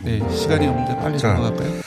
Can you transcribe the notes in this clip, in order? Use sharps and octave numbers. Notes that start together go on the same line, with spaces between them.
E2 C3 G3 A#3 A#4
A4
A#4
F5
D2 D3 A3 C4 G5
G5
C2 A#2 A3
G2 F3 A3 C4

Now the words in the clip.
봅니다. 시간이 네. 없는데 빨리 자, 넘어갈까요?